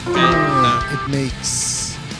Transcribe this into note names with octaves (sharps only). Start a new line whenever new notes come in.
F4
D#4
G4
E5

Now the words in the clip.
Oh, it makes